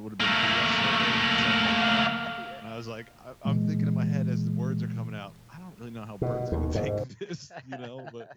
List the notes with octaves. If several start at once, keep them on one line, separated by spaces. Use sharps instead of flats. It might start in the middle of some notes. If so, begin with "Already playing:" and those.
A3 A#3
A#2 E3 G#3
B2
D#2
G#2